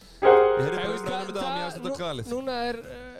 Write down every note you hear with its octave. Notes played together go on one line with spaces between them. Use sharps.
G4 G#4 A#4 C5 F#5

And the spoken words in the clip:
ég heyrði bara veist, umræðan um þetta og mér finnst þetta galið. Núna er uh,